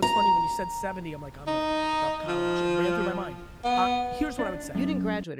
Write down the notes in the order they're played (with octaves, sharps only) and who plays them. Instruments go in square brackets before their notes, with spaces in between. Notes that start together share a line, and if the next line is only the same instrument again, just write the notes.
[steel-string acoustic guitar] A#5
[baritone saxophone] D#4
F3
B3
[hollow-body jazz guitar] D4
F#2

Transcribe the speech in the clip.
it's funny when you said 70. I'm like, I'm gonna f- up college. It ran through my mind. Uh, here's what I would say. you didn't graduate,